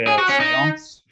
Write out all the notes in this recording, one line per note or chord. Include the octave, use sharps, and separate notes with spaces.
G#4
F#4
C#4
D#4